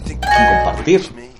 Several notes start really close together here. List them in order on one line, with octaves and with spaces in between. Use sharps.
G5 G#5 F#4 D#5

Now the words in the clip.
quien compartir.